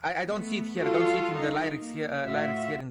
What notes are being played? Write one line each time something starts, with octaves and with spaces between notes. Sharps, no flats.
A3 B3
G3 F4 F#4 A4
D#4
A#3
A2 F4 F#4 E5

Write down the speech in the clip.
I, I don't see it here. I don't see it in the lyrics here uh, lyrics here in